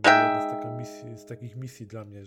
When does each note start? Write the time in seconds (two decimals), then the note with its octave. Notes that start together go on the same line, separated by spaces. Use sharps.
0.04 G#3 D#4 E5 G5